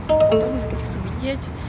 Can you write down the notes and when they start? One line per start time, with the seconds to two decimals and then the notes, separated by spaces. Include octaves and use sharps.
0.09 D#4
0.21 D#5
0.32 A3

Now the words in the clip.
potom, že keď chcú vidieť.